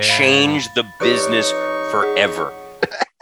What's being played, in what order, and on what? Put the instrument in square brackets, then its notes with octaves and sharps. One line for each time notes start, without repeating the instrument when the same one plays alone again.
[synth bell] F5 B5 A6
[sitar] F2 C#5 D5 [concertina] D#4 C#6 [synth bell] G4 B4 F#6
[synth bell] G#4 F#5